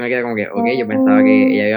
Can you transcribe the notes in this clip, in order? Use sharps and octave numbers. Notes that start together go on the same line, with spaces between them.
A#3
C4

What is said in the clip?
me quedé como que, ok, yo pensaba que ella había